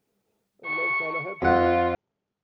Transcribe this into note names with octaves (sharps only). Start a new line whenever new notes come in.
C#6
F2 F4 F#5